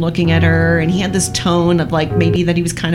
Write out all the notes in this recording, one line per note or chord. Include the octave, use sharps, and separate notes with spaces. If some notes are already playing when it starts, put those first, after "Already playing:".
F#2
C#7
G#2